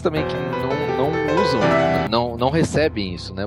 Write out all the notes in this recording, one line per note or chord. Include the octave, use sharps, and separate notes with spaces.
E2 B2 F#3 C5
C5
B4
A4
G4
A4
C5
B4
E2 C3 E3 D5
E5
F#5